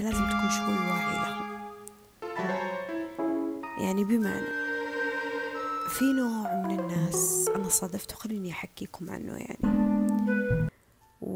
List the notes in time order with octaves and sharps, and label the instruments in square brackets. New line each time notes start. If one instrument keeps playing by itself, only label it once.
[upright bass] G#3 [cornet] G#4 [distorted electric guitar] F5 [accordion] D6
[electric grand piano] F4 A4
F#3 G3 E5 A5 B5 A6
C5 C#5 G#5 A#5
E4
[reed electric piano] C#4 E4 G#4
A#5 D#6
[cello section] D4 A#4 C5 [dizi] G6
[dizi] E6
F#6
[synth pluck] F5
E4
C5
E3
F#4
A4
[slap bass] G#3 A#3 B3 [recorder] D4
[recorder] B4
[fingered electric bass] A#2 D#3 F3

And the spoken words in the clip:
لازم تكون شوي واعي لهم. يعني بمعنى في نوع من الناس أنا صادفته خليني أحكيكم عنه يعني.